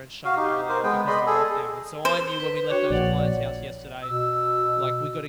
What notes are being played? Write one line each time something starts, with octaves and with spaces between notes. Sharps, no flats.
F#4 F5
D#4 G4
A#4 C5
G#3 B3 B4 G5
D5 D#5 B5 C6
G#4 A4
C5
B4
D4 F#4 C#5 G5
A#1 C#5 D5 F#5
B2 E6